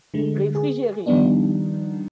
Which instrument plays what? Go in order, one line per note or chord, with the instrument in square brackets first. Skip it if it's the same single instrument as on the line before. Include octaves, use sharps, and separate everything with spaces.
[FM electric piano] D3 G#3 A3
G#4
D#3 F3 G3 B3 D4 D#4